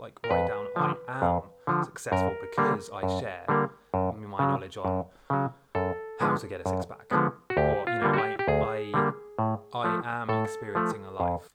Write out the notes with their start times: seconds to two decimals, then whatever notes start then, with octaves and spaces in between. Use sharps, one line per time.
0.24 A#4
0.31 F2 B4
0.76 D3 F3
1.22 F2
1.67 D3 F3
2.12 F#2 A#4
2.58 D3 G3 A#3
3.03 F#2
3.48 D3 G3 A#3
3.94 F#2
4.39 C#3 F#3
4.85 F#2
5.30 C#3 F#3
5.75 F#2 A4
6.20 D3 F3 G#3 B3
6.66 F#2
7.11 D3 F3 G#3 B3
7.50 F#4
7.57 D2 G4
7.87 F4
8.02 D3 G3 A#3
8.14 F#4
8.18 G4
8.39 G4
8.48 D2 G#4
8.94 D3 G3 A#3
9.39 A2
9.84 F3 A3
10.29 A2 A4
10.75 F3 A3
11.20 F2